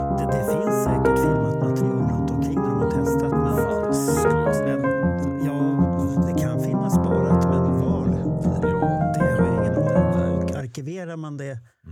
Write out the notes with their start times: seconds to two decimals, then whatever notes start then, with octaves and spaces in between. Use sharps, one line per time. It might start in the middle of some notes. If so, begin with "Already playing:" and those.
Already playing: C#2
0.10 G3
0.29 G#3 C5
0.48 G#3 A#4
0.67 C3 G#4
0.86 C2 G#4
1.05 C3 A#4
1.24 D#3
1.43 C3
1.62 C3
1.81 G3
2.00 D#2
2.18 C#3
2.37 C#3
2.56 G3 G#4
2.75 D#2
2.81 A#4
2.95 C#3
3.07 A#4
3.13 C#3
3.32 D#2 G#4
3.51 G#3
3.58 A#4
3.70 G#3
3.83 G#4
3.89 C#3
4.08 D#2 A#4
4.17 G#4
4.25 D#2 A#4
4.46 G#3 C#5
4.65 C#3
4.84 C#3 C5
5.03 F2
5.22 C#3
5.41 C#3
5.60 C#3
5.79 F2
5.98 C#3
6.17 F2
6.36 D#3
6.55 C3
6.74 G3
6.92 F2
7.11 C3 A#4
7.30 F2
7.49 C3
7.68 C3
7.87 F1
8.06 F1
8.25 D#3
8.44 F1
8.63 F1 A#4
8.82 D#3 G5
9.01 F1 F5
9.20 F1 C5
9.39 F2 A#4
9.58 G#3 C5
9.77 D#3 C#5
9.86 C5
9.95 F2 C#5
10.15 F2
10.34 G#3